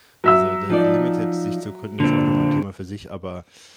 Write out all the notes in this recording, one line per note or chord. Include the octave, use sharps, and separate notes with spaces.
F#3 E5 E6
F3 D#4 D5
A#2 D3 C4